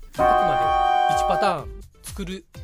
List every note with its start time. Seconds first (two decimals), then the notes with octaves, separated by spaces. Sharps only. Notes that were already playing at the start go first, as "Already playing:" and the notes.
0.19 F4 F#4 D#5 G5